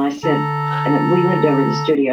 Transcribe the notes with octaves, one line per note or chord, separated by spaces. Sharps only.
D3 A4 A#5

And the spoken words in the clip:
I said, and we lived over the studio.